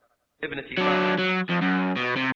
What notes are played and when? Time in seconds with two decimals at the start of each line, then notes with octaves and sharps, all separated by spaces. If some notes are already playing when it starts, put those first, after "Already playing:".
0.77 F#3 D4
1.19 F#3
1.50 F2
1.62 F#2
1.96 B2
2.16 C3